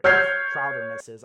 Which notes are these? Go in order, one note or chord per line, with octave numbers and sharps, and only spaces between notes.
C#5 F6 G6 G#6 C7